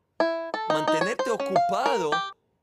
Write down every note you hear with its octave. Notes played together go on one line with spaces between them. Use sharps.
E4
A4
D#4
D#4
C#5
C5
C#4
F5
A#4
G4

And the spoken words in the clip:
mantenerte ocupado